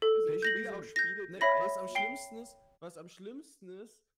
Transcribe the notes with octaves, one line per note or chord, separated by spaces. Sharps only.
A4
G6 A#6 F#7
G6 A#6
C#5 E5 B5 A#6
G5 C7 G7